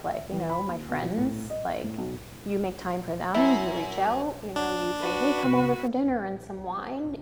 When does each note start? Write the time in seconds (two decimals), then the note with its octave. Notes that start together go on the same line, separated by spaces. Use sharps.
0.08 E5
0.32 E3
0.49 B5
0.67 D#2
0.89 B2
1.03 F3
1.17 A2
1.50 D#5
1.84 A2
1.98 B1
3.34 F#2 E4
4.56 D4
5.01 F#4 B4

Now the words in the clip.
Like, you know, my friends, like, you make time for them, you reach out, you know, you say, hey, come over mm-hmm. for dinner and some wine.